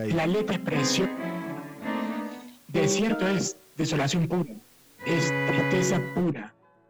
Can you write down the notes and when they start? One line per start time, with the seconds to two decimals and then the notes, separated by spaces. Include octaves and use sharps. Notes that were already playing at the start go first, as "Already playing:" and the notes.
0.14 G#3 C4
0.70 G3 B3 C4 D#4 G#4
1.16 F3 F#3 A3 C#4 E4
1.48 D3
1.81 A3 A#3 C4 D4 D#4
2.11 B3
2.74 G3 G4 C#5
3.10 D#4 A#4 F5 F6
5.03 C#3 B4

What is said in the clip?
La letra es preciosa. Desierto es desolación pura. Es tristeza pura.